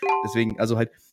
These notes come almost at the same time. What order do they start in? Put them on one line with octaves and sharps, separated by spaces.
G4 F#5 A5 C6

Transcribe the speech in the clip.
Deswegen, also halt,